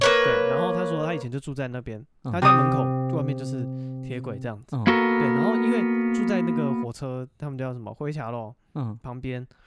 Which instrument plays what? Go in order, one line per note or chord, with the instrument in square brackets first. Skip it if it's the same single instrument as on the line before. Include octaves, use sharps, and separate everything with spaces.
[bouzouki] A#3 B4 C#5
[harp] C3 D#6
[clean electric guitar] A#3 B3 F#4 A4 A#4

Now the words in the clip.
对，然后他说他以前就住在那边，他家门口外面就是铁轨这样子，嗯，对，然后因为住在那个火车，他们叫什么灰桥路，嗯，旁边